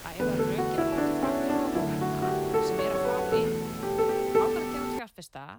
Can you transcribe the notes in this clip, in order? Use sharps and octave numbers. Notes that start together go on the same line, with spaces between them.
E2 D3 A3 B4
A4
F#4
E4
D4
C#4
D4
F#2 D3 A3 E4
F#4
F#4
G4
A4
C#5
C#5
B4
E2 B2 A3 A4
G4
A4
G4
A4